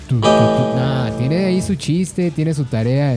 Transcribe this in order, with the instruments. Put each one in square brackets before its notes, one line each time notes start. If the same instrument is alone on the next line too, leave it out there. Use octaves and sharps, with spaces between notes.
[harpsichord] A2 E3 G4 D#5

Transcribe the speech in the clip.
tu, tu, tu. Nah, tiene ahí su chiste, tiene su tarea.